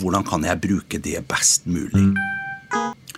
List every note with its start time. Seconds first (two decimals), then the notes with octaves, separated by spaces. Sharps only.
1.94 G2
2.16 G5
2.71 A#3 G#4 B4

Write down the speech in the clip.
hvordan kan jeg bruke det best mulig.